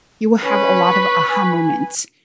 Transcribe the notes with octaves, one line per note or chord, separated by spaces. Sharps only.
C#4 B4
C#6
G#5